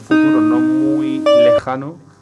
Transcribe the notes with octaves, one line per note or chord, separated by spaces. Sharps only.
D#4
D5